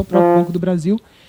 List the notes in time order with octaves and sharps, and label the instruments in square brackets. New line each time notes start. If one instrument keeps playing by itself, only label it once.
[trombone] F3